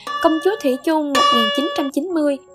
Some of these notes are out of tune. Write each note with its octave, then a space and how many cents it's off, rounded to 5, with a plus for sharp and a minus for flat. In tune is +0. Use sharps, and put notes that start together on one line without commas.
D5 -25
D5 -40